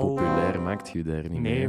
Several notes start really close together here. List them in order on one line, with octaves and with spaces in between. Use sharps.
C4 G2 B2